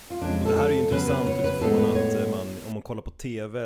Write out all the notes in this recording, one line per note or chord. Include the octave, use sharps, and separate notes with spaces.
F4
F2 C#3 G#3 D4
A4
A4
C#3 F#3 B3 B4
B4
C#5
B4
A2 G#3 B3 A4
B4
C#5